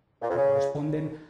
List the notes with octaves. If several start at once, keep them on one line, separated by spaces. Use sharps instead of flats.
A#2
F2
C#3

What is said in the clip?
que corresponden